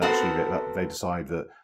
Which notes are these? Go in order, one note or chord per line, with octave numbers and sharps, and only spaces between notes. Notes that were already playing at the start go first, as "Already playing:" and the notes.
B3 C4 F#4 A4 A#4